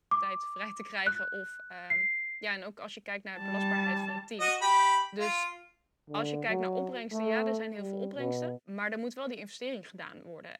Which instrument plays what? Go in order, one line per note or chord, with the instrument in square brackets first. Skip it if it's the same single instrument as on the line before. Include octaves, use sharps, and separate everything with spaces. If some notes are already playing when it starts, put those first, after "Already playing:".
[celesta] D6
F#6
C7
[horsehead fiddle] G3 A5
[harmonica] F#4 D#5
G4 B5
F4
[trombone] D3
F#3
A3
G3
B2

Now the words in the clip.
tijd vrij te krijgen. Of um, ja, en ook als je kijkt naar de belastbaarheid van het team. Dus als je kijkt naar opbrengsten, ja, er zijn heel veel opbrengsten. Maar er moet wel die investering gedaan worden.